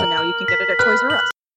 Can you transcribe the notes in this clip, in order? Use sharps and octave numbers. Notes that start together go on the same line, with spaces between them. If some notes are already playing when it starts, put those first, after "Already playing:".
Already playing: A#4 F#7
F6
B6
B4 F6
F#7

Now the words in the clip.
and now you can get it at Toys R Us.